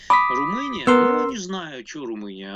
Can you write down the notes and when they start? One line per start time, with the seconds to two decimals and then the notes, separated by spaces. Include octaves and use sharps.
0.10 B5 D6 D#6 B6
0.87 B3 A#4 C6 E6